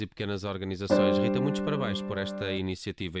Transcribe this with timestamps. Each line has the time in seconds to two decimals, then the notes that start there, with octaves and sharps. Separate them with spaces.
0.90 G3 D4 C5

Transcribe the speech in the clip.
e pequenas organizações. Rita, muitos parabéns por esta iniciativa